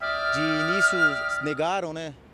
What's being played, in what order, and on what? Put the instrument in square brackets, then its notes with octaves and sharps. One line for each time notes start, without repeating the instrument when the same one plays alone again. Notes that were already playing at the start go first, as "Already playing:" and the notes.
[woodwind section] D5 E5 G5 D#6 F6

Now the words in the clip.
De início, negaram né,